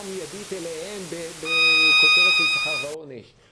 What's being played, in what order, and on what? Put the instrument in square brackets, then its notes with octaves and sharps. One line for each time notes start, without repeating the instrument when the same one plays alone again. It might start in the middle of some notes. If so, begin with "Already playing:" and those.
[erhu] D#6